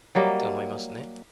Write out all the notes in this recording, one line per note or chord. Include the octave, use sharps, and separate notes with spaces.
F#3 G3 A#3 D#5